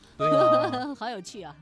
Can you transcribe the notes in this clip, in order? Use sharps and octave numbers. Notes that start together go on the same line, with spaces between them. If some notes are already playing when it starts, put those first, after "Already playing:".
D#5